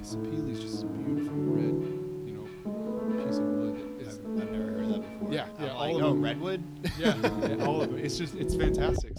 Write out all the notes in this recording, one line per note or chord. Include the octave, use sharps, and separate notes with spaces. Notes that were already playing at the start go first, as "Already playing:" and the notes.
Already playing: G#2
A2
G#2
F#2
G#2
D3
D3
D3
F#3
E3
F#3
G#3
A3
B3
A3
B3
C#4
D4
C#4
B3
A3
G#3
A3
C#4
B3
A3
G#3
G#3
F#3
D3
C#3
A2
G#2
G#2
A2
B2
C#3
F#3
E3
F#3
G#3
F#3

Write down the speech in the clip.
Sapele is just this beautiful red, you know, piece of wood that is. I've, I've never heard of that before. Yeah, I'm yeah, like, all of oh, them. redwood. yeah, yeah, all of them. It's just it's fantastic.